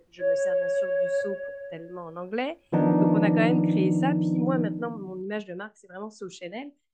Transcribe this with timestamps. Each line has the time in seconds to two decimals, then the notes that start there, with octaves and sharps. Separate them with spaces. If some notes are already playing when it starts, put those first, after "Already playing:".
0.20 C#5
2.72 D#3 F3 B3 D4 D#4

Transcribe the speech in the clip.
je me sers bien sûr du saut pour tellement en anglais. Donc, on a quand même créé ça. Puis moi, maintenant, mon image de marque, c'est vraiment So Chanel.